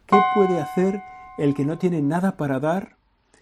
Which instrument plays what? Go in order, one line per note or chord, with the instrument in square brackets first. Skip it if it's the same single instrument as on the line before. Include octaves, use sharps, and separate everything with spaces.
[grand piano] F#5 C6